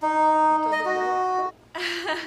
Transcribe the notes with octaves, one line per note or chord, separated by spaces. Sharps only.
D#4
D#5
F#4